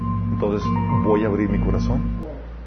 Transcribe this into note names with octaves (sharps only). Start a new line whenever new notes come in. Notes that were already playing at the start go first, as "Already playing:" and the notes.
Already playing: G#2 F3 A#3 C6
G#2 F3 A#3 C6
A#5
C6
G#1 G#2 F3 A#3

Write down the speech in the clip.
entonces voy a abrir mi corazón